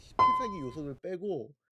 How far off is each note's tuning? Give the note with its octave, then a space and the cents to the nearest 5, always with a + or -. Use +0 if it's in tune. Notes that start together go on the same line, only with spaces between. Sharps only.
C6 -40